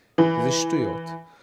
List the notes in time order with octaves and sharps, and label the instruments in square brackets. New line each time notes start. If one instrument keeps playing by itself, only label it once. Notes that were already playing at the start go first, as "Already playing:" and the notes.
[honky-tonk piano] E3